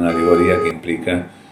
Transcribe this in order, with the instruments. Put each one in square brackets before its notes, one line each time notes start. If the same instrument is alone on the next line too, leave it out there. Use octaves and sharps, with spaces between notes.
[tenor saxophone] G#4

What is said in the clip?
una alegoría que implica